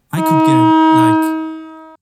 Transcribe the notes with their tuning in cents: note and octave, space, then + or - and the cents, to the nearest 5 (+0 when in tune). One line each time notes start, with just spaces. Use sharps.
D#4 +40